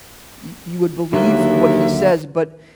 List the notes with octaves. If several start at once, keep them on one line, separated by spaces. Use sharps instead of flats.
D#2 D3 F#3 A#3 E5